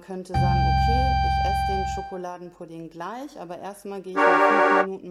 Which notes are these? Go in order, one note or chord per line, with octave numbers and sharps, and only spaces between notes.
C2 F2 G5
D4 F#4 G4 A#4 C#5